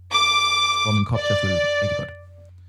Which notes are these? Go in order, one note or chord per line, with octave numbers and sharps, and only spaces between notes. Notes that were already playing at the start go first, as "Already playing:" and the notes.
D6
D5